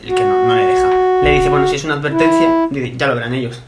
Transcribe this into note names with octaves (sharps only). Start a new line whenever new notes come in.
F#4
E4